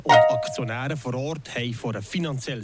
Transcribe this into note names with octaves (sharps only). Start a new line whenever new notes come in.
D#5 F5 F#5 A#5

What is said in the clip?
und Aktionäre vor Ort haben von einer finanziell